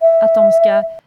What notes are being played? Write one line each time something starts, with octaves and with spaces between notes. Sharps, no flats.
E5